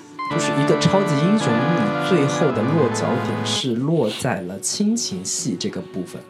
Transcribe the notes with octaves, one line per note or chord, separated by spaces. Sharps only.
C6
D3 A3 D4 B5
A5
A5
B5
D3 F3 B3 D4 G#5
A5
G#5
F5
G#5
F5
A2 G#3 B3 E5
D5
C5
A4
F4